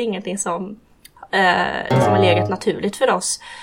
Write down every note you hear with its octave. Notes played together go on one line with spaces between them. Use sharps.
C3
F#2
G#2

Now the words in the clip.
ingenting som eh, liksom har legat naturligt för oss.